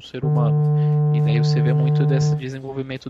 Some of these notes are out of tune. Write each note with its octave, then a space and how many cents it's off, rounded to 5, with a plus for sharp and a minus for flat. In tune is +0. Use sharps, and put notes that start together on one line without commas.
D3 +30